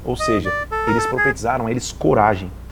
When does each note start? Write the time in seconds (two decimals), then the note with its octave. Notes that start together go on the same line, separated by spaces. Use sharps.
0.20 D#5
0.45 D5
0.71 A4
0.87 A#4
0.98 A4
1.17 G#4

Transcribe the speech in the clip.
Ou seja, eles profetizaram eles coragem.